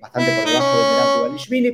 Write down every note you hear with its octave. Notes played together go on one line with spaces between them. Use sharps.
E4
D#4
C#4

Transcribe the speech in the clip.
bastante por debajo de Merab Divalishvili,